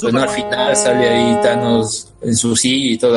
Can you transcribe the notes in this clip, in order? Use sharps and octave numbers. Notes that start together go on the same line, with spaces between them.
G#3
G#3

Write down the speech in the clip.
Pues no, al final sale ahí Thanos en su sí y todo.